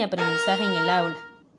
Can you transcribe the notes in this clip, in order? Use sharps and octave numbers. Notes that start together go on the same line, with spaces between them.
A#4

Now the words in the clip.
aprendizaje en el aula,